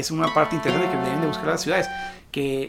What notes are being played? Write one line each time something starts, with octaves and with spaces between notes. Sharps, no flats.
A3 B5 C#6
F#3 F5 C6
G5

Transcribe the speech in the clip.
es una parte interesante que deben de buscar las ciudades, que